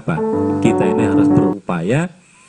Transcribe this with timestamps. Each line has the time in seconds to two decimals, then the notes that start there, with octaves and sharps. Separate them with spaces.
0.17 A3
0.33 G2
0.49 D3
0.65 F#3
0.82 A3
0.97 G2
1.14 D3
1.30 F#3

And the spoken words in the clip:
apa? Kita ini harus berupaya